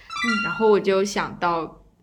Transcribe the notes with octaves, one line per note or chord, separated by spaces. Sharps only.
E6
D6
B6
F6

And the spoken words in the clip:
嗯，然后我就想到，